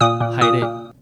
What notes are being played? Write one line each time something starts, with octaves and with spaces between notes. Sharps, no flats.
A#2 D#6
A#2
A#2 D#6
A#2